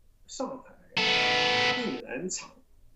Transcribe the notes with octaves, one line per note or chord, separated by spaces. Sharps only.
B3 A4